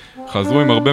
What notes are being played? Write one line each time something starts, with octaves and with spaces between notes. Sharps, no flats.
C4
D4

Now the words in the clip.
חזרו עם הרבה